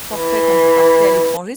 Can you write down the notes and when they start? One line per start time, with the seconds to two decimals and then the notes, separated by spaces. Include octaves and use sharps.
0.16 E3